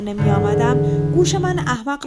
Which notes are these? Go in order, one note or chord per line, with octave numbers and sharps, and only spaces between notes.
E2 G#2 D3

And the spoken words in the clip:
نمی آمدم گوش من احمق